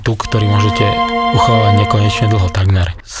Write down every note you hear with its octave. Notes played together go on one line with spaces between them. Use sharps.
A#3 F5 C6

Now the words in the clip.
tuk, ktorý môžete uchovávať nekonečne dlho takmer.